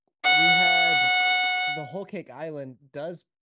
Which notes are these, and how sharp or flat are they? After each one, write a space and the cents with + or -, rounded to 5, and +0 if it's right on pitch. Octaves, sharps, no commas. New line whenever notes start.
F#5 -15